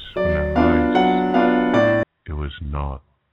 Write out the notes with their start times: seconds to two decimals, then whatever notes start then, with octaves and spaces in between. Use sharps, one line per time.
0.16 F#3 D5
0.55 B3 D4 F4 F5
0.94 F#3 F#5
1.34 B3 D4 F4 F5
1.73 A2 D5